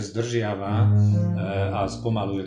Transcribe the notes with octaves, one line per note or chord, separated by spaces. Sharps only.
G#2
F3
G2
A#1